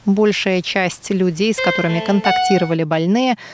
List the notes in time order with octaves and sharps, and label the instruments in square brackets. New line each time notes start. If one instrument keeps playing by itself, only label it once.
[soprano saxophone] C5
A3
F#5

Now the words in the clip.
Большая часть людей, с которыми контактировали больные,